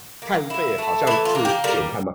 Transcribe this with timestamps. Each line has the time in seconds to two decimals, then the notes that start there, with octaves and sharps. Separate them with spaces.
0.22 A#3
0.50 E4
0.78 A3
1.07 E3 E4
1.25 F4
1.35 A#3
1.45 G4
1.64 G3 A#4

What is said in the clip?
碳费好像是减碳嘛？